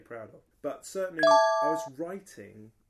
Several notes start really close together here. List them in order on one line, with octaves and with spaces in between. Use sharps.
G#6 E5 D6 A5